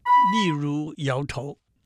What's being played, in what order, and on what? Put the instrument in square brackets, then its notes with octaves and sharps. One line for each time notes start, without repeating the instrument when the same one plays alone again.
[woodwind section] B5